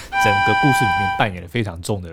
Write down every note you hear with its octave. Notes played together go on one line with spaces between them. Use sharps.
G5 B5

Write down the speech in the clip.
整个故事里面扮演了非常重的。